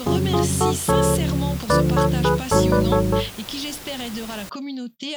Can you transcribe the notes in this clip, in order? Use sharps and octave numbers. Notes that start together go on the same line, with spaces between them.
F2 C#3 F#3 F4 G#4
F4 G#4
F#4 A4
D2 C#3 F3 A4 C#5
D2 D3 F3 B4 D5
A4 C#5
G#4 B4
G#1 G#2 F#3 A4 C#5
B4 D5
A4 C#5
A4 C#5